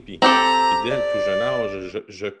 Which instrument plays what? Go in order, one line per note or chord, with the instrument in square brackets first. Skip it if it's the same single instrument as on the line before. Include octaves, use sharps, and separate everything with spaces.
[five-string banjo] C4 G4 A4 [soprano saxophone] A#5
[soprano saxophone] D5